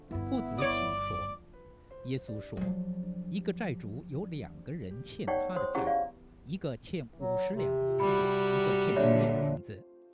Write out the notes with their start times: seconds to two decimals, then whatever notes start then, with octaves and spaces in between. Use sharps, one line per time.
0.11 G1 G2 B3 E4
0.58 C#5 D5 D6 D#6
2.57 F3 F#3
5.27 D#4 C#5 D5 F#5 G5 C#6
5.56 C5 C#5 C6 D#6
5.75 C#4 E4 G4 G#4 F#5 C#6
5.87 D5 F5
7.19 F#3
7.54 C3
8.00 G3 F#4 B5
8.96 A#2 D3 C#5 D5 E5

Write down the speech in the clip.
：“夫子，请说。”耶稣说。一个债主有两个人欠他的债，一个欠五十两银子，一个欠五两银子，